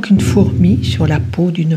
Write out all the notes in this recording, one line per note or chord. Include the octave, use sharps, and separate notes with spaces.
F2 G#2 B2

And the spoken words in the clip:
qu'une fourmi sur la peau d'une